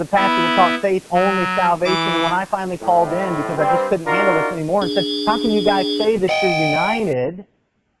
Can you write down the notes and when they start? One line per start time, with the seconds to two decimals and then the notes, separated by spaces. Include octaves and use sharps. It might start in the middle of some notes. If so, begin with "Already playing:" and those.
0.16 B3 E4
1.14 F#3
1.85 E3 D6
2.81 F2 A2
3.57 G2 G3 C4
4.07 D4 D#4 F4 F#4 A#4
4.82 D4 G#4
6.29 D#5 F#5 G5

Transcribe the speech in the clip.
a pastor that taught faith only salvation. And when I finally called in because I just couldn't handle this anymore and said, How can you guys say that you're united